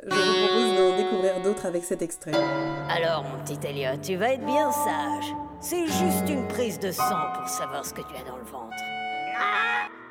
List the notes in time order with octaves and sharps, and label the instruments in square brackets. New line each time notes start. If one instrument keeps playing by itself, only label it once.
[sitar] F#3 F#4
[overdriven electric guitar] D2 [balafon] E4 C#5 D5 [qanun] F5 B5
[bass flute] D4
[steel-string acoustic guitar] F#2 G#3 G#4
[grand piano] F#5 C6 D#6
[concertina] F#5
G#5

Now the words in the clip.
Je vous propose d'en découvrir d'autres avec cet extrait. Alors, mon petit Elliot, tu vas être bien sage. C'est juste une prise de sang pour savoir ce que tu as dans le ventre. Ah